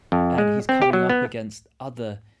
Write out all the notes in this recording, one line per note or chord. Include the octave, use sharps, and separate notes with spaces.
F2
G#3
C4
G4
F#3
B3